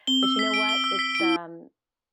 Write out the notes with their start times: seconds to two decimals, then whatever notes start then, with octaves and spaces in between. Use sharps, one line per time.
0.07 C4 G7
0.23 E6
0.39 B6
0.54 D7
0.69 G7
0.84 E6
0.99 B6
1.15 E4 D7